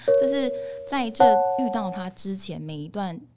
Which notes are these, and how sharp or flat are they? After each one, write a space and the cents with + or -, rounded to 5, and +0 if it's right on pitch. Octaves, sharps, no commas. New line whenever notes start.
A#4 +20 C#5 +0
C#5 -15 F#5 -10 A5 +0